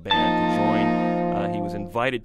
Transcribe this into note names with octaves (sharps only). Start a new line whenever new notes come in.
F3 A#3 D#4 A5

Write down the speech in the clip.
band to join. Uh, he was invited